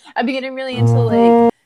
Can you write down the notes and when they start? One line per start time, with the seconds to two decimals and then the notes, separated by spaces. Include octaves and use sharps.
0.75 A#2
1.14 A#3